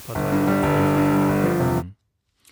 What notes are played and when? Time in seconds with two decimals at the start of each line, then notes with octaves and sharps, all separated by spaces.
0.15 G1
0.32 G2
0.47 G3
0.63 G1
0.79 G2
0.97 G2
1.11 G3
1.29 G1
1.44 F3
1.60 C3